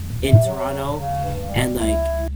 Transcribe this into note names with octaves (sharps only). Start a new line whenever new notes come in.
C3
F#3
C#3
G2
G3
E4